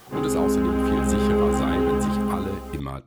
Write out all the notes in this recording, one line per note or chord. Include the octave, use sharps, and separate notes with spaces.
C2 G#3 C4